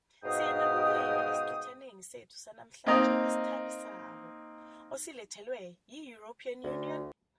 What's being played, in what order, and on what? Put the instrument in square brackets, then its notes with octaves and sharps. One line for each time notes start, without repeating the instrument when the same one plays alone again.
[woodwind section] G#2 B2 F5 G5 D#6
[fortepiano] A#3 C4 D#4 D#5 A#5
[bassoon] D2